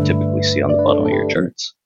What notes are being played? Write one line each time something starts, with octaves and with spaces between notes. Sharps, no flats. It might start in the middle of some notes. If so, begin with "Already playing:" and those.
Already playing: G2 D3 A3 D4 B4 E5
D5
B4
A4 D5
A4
G4 B4